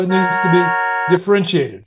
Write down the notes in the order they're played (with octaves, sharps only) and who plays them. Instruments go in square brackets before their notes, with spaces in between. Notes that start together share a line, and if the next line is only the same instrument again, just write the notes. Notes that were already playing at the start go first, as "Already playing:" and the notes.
[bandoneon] F#4 A#4 C#5